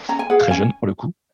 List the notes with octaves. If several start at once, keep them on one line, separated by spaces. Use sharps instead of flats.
C#4 A#5
G#5
G#4 B4 F#5
F5
C#4 G#5